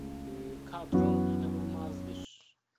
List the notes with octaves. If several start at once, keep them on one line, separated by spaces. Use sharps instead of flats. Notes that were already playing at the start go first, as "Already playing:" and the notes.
Already playing: C#2 C#3 A3
F#2 E3 B3 F#4